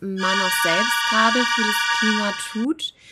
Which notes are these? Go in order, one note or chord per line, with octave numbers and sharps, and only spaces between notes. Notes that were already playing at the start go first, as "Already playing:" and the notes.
A#5 D6 F#6 G#6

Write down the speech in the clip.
man auch selbst gerade für das Klima tut.